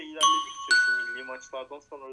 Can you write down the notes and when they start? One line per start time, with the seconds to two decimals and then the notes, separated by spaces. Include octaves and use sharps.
0.21 C#6 F#7 G7
0.71 F#6